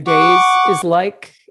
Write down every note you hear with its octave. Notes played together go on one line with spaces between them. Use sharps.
F#5 C#6 D6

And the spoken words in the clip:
days is like